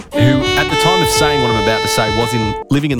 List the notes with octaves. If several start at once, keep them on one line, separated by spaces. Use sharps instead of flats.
D4
F#4
A4
A4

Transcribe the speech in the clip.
who at the time of saying what I'm about to say was in living in